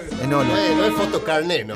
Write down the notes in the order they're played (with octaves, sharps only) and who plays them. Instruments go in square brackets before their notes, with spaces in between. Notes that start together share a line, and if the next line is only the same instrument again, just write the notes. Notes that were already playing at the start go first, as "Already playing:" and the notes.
[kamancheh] D#4